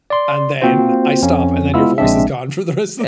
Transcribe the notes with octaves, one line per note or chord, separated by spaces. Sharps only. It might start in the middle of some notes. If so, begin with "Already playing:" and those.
D5 C6
A#3 C4 F4 F#4 C5
F2 C#4
G#3 B3 E4 F4 E6
A#1 G#3 C4 D4 E5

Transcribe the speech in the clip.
and then I stop, and then your voice is gone for the rest of Mm-hmm.